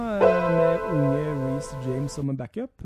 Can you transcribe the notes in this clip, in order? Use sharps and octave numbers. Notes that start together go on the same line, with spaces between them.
A4 B4 C5 E5